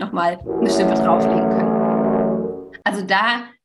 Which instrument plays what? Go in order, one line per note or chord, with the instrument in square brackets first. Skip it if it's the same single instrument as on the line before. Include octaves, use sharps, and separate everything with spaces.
[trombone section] A1 F#2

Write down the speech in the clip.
nochmal eine Schippe drauflegen können. Also da